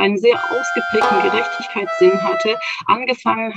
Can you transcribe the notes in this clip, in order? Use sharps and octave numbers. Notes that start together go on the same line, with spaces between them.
F5 G5
B3 G#4
E5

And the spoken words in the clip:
einen sehr ausgeprägten Gerechtigkeitssinn hatte, angefangen